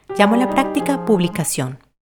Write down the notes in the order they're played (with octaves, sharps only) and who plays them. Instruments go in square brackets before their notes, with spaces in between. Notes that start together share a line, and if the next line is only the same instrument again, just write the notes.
[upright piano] G4
[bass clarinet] G3 [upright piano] G#4
[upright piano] G4
D#4
G4
[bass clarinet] F3 [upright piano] G#4
[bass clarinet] G#3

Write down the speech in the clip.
Llamo a la práctica publicación.